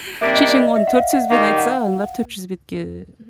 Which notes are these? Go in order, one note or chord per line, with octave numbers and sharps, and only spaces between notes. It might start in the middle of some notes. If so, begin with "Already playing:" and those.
C3 D#3 G3 A#3 D4 E5
D#5
D5
D#5
E5
F#5
F5
F#5
D#3 G3 A#3 D#4 G4 F5
F#5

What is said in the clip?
шешең оны төрт сөзбен айтса аналар төрт жүз бетке